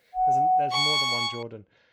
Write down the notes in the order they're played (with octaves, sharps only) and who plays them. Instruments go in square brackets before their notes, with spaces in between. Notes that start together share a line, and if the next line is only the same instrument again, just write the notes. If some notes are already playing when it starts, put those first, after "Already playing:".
[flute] F#5
[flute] G#5 [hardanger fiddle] C#6